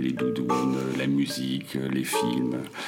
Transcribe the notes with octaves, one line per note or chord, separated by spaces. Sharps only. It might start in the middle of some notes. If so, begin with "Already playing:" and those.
A4 D5
G4 A#4 C5 F#5 A5 D6
D5
D#4 G#4 A4 C#5 A#5